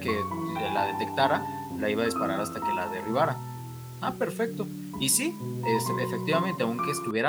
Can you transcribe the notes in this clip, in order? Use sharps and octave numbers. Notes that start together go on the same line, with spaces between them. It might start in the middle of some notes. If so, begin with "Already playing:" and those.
Already playing: F#2
C#6
E3 B5
G5
G#5
G2 A5
C#3 A5
F2
E6
E3 D#6
E6
G#2 A#5
A#5
A5
B2
E2
F#3
D3
G#3 B5
B2
A#5
B5
F#3 C6
C#3 C6
F3 D6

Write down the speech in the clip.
que la detectara, la iba a disparar hasta que la derribara. Ah, perfecto. Y sí, es, efectivamente, aunque estuviera